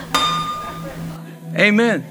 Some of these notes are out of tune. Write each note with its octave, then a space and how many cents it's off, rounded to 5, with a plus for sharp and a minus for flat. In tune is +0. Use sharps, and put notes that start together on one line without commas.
D#6 -45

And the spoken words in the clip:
Amen.